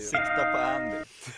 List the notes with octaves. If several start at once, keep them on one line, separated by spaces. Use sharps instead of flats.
D#4 F5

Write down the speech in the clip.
Sikta på Andy.